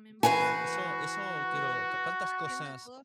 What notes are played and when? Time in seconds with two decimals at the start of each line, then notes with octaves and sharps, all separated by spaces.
0.23 E3 F#4 B4 C5 G#5